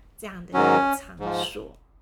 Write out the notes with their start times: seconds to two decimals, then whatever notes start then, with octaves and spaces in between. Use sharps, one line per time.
0.54 G#2 D#3 F#3 C#4
1.20 G#2 F3